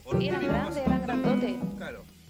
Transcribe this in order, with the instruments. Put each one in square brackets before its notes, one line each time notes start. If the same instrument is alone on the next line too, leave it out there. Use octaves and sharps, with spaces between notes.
[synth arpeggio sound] F2 C3 D#3 F#3 [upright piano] G4
[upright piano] F#4
C#4
[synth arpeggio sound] D#2 D#3 G#3 [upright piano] D4
[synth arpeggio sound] D#2 D#3 F#3 A3 [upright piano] C4
[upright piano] C4
[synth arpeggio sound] E3 G#3 C#4 [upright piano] B3
[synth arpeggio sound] E3 G3 A#3 C#4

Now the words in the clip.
O los Sí, eran grandes, eran grandotes. Claro.